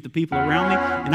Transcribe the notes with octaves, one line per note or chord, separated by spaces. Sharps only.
E2 B3 F4 F#5
C#4